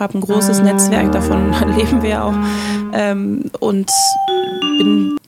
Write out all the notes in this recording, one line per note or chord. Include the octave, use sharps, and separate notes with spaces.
G3
D#2
G#3
G5
F#4
D4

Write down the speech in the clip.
Habe ein großes Netzwerk, davon leben wir auch. Ähm, und bin